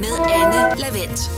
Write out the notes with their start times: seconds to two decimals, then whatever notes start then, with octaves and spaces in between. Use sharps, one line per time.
0.11 E4
0.23 E5
0.29 E4
0.35 E5
0.41 F#5
0.47 E4 E5
0.56 F#5